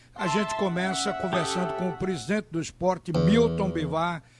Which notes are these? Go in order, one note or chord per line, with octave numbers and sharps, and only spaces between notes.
E5 A5 C6
C#4 E5 F#5
G4 A4 D#6
E2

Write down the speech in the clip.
a gente começa conversando com o presidente do esporte, Milton Bivar,